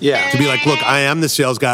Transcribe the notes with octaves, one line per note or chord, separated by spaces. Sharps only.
C#4
D4
D#4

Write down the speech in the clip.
Yeah. To be like, look, I am the sales guy.